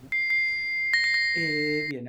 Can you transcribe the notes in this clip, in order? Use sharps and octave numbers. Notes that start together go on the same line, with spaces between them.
C7
C7
A#6
C7
A#6